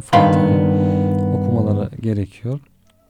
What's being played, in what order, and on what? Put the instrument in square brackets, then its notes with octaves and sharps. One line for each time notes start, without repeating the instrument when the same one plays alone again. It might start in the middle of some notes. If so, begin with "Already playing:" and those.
[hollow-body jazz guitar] G2 D#3 B3 F5 B5 C6